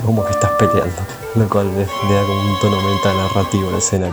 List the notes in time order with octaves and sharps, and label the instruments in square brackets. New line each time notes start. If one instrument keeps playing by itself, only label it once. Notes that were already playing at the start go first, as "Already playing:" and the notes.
[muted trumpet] D5
[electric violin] C#5 C6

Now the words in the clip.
como que estás peleando. Lo cual le, da como un tono mental narrativo a la escena